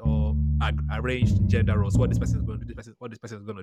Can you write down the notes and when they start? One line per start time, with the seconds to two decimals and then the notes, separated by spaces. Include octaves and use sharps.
0.05 D2
1.22 F#1 B1 G#2
1.92 D1 A#1 B3 C#4